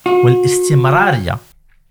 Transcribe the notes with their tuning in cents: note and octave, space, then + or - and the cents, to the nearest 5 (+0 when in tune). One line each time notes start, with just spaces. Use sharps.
F#4 -40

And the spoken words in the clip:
والاستمرارية